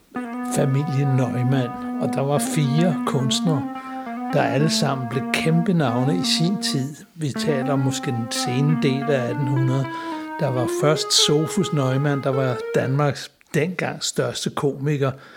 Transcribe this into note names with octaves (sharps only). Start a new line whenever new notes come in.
B3
A#3
B3
A#3
C4
B3
A#3
A#3
B3
A#3
A3
A#3
C4
C#4
C4
C4
A#3
B3
C4
D4
C#4
A3
A#3
A#3
B3
C4
A#3
A3
A#3
C4
C#4
C4
C4
B3
B3
A#3
A#3
D4
E4
E4
D#4
E4
F4
F#4
G#4
A4
G#4
A4
A#4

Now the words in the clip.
familien Neumann, og der var fire kunstnere, der alle sammen blev kæmpe navne i sin tid. Vi taler om måske den sene del af 1800. Der var først Sofus Neumann, der var Danmarks dengang største komiker.